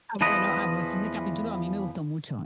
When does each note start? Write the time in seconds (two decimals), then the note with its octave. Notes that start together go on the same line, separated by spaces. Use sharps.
0.21 E2 E3 F3 B4 D#5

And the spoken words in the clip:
Ah, bueno, ah, pues ese capítulo a mí me gustó mucho.